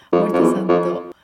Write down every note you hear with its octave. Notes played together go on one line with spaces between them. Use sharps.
F2
F2
E2
F2